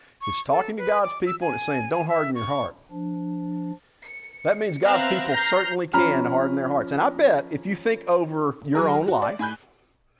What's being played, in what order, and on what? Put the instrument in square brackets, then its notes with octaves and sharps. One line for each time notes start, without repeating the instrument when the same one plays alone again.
[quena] C#6
A4
B4
D6
E6
G#5
G#5
E5
C#6
[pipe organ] F3 D4
[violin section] C#7
B3 C4 E5 F5 A#5 F#6
A#5 F6 G6 A#6 C7
[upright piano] F3 C#4 A#5 B5 F6
[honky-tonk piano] F#3 G#4 A#4
F#4
D5
A2 G#5 B5 F#6 G6